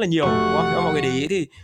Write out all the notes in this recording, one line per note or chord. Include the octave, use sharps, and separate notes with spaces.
F1 F#3 A3 F#5 C#6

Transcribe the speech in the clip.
là nhiều đúng không? Nếu mà mọi người để ý thì